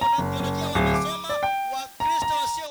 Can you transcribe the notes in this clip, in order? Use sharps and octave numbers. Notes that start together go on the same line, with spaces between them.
A#5
F#1
F#1
D1
D6
D5
G5
A#5
A#5